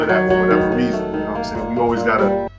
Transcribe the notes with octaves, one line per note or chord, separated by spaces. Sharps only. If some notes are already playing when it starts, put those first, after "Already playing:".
Already playing: D#3
F#3
F#3
D#3
D#3
A3
D#3
A#3
A#2
A#3
A#2
G3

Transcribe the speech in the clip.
of that for whatever reason. You know what I'm saying? We always gotta